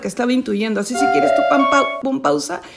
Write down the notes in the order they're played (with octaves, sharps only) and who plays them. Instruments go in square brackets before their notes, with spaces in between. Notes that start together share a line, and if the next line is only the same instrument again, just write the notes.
[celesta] G4 F#5 [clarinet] F5
[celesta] C#5 D5 E5
[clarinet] C#6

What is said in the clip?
que estaba intuyendo. Así si quieres tú pon, pausa